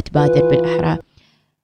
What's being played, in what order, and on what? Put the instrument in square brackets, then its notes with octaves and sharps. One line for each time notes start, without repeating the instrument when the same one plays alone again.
[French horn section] E3 F4 [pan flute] B4